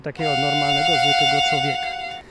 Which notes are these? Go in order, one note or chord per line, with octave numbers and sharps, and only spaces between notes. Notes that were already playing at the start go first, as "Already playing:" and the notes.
F5 F#5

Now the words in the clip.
takiego normalnego, zwykłego człowieka.